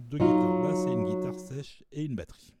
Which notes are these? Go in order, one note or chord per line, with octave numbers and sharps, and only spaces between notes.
F#3 D#4 F4